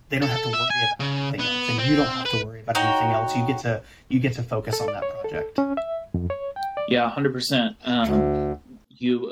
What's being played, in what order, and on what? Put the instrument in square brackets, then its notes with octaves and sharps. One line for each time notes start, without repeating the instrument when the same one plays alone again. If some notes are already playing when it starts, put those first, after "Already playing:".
[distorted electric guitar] A4
E5
G#5
C#3
B3
C4
B4
[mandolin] D#4 F#4 C#5 G5
[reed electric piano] A4
D5
C#5
A4
C#4
E5
F2
C#5
G5
D5
[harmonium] D2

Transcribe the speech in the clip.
they don't have to worry about anything else and you don't have to worry about anything else. You get to you get to focus on that project. Yeah 100% um, you